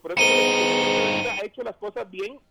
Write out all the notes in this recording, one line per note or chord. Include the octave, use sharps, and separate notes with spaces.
G2 B3 D#4 G#4 C5 C#7 D#7 G7